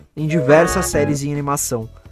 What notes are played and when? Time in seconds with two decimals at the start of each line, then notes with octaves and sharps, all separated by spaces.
0.30 B4 D#5
0.49 F#3 D4 A4 A#4 C#5 D#5 F#5
0.68 C2 F4 G#4
0.93 G#1 E2 G#3 G#5